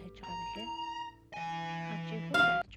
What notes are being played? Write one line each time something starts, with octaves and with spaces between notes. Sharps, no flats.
A#5
E3 G#5
E3 F#4 F5